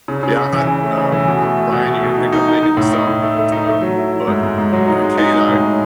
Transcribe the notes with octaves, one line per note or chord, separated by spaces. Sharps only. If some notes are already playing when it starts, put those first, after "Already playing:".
C#3
C#3
C#3
E3
C#3
A3
C#3
E3
B2
A3
A3
B2
A3
B2
D#4
D#4
D#4
D#4
A2
D#4
A2
A3
A3
D#4
A3
F#3
E4
E4
G#2
G#2
G#2
F#3
D#4
G#3
D#4
G#3
A2
G#3